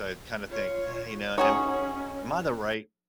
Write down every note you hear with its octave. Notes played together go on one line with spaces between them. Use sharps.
F4 C#5
C#4 D#4 F#4 G#4 C#5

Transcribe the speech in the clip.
I kind of think, eh, you know, am am I the right